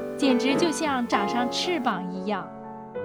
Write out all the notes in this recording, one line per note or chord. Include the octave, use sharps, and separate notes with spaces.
A3 G4 A4
D#3 G#3 A3 C#4 E4
B4
F4 G#4 A#4 C6